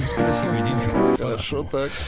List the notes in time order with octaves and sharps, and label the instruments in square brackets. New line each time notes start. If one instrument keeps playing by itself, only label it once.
[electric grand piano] A#2 A#3 D4
B2 G3 C#4 E4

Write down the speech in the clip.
красивый дельфин. Хорошо так.